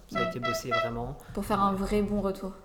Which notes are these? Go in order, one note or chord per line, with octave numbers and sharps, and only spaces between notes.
E5
E5
E5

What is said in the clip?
Ça a Mm. été bossé vraiment. Pour faire un vrai bon retour.